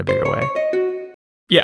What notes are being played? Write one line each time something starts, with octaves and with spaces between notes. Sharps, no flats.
C5
C#5
C#5
D#5
F#4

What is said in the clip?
a bigger way. Yeah,